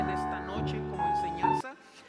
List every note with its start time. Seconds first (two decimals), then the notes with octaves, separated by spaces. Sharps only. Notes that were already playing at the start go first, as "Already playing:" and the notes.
Already playing: D2 D3 F#3 F#5
0.55 D2 D3 F#3
0.99 G#5
1.43 D3 F#3 A5